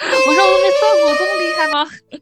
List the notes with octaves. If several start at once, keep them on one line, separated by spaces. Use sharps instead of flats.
C5
C#5
D5
D#5